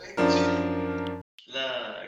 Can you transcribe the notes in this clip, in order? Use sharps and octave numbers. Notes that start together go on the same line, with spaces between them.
F#2 F3 D4 A#4